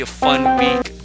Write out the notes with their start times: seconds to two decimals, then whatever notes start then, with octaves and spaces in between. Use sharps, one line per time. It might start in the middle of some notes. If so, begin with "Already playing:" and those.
0.22 C4 G5
0.46 G5
0.57 B3
0.66 C4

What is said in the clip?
a fun week